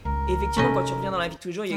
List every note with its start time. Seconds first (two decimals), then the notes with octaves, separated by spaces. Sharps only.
0.05 C#2 A#4
0.57 C3 A3 C#4 D#4 D#5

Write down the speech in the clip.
et effectivement, quand tu reviens dans la vie de tous les jours, il y a